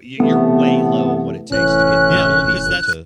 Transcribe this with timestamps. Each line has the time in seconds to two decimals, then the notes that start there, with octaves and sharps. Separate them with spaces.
0.20 C3 E3 A3 B3
1.52 F1 A2 E3 C#4 F#6